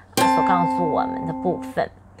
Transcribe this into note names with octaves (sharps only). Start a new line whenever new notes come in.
C4 A5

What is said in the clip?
啊所告诉我们的部分。